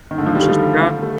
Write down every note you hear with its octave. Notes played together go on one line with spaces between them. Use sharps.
D#3
D3
F3
G3
A3
A3